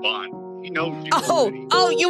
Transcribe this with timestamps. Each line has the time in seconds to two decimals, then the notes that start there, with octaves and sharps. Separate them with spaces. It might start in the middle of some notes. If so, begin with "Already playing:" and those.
Already playing: A#3 F#4
0.33 F#3
0.80 D#3
1.26 C3
1.73 F#3 A#4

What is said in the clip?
bond. He knows you. Oh, already. oh, you